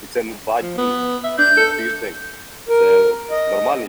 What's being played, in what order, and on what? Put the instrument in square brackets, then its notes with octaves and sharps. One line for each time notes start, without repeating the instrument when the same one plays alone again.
[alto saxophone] F3
B3
E5
[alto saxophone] D4 [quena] G6
[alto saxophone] A4
[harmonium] A#4
D#5